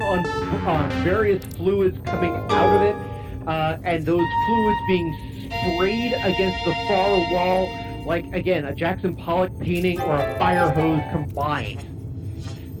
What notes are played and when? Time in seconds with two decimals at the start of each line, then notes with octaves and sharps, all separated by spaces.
0.01 A5
0.24 A4
0.41 F#2
0.74 F2
0.90 C4
2.07 G#1 F4
2.49 G2 G#4 A#4 D6
4.19 A#5
5.50 A#4 F5
9.96 D#4 F4 G4 C5
10.17 A4 C#5 D5 E5
10.40 C#5 D#5 G#5
10.57 G4 C5
10.77 E4 C#5 F#5 A5
10.98 D5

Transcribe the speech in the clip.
on on various fluids coming out of it, uh, and those fluids being sprayed against the far wall like again a Jackson Pollock painting or a fire hose combined.